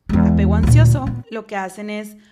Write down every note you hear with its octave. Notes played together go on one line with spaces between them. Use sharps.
E2 G#3
D2 A#2
B3